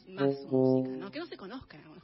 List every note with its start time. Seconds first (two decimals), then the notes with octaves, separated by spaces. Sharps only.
0.19 C#3
0.51 C3